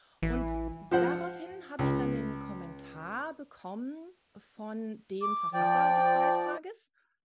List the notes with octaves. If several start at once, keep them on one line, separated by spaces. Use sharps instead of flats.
A1 E3
F3 C5 F#5
C#2
D6
F3 D5 G5